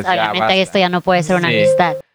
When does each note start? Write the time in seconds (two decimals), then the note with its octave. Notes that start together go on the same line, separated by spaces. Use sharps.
1.15 D#3
1.51 C5